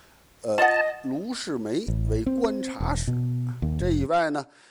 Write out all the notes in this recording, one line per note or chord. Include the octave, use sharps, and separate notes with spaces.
F4 D#5 F#5 A5
A1
C4
E1
B2
D#2
F1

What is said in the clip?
呃。卢世梅为观察使，这以外呢，